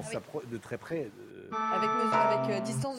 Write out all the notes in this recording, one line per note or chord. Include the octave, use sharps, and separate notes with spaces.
A3 A4 D6
C3 A3 B3 A#4 E5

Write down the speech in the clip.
ah s'approche de très près. Avec, avec euh, distance